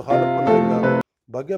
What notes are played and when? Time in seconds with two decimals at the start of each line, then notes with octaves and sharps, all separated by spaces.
0.10 C3 F4
0.47 F3 A3 A4
0.83 C3 B4